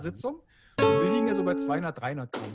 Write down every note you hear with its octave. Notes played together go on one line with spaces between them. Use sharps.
C#4 A4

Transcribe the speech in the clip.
Sitzung. Mhm. Und wir liegen ja so bei 200, 300 Gramm.